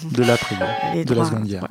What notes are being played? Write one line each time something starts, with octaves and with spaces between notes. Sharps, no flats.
F#5 C#6
G4 A4 C#5 G#5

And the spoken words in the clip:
de l'après-guerre, les de la droits, Seconde Guerre.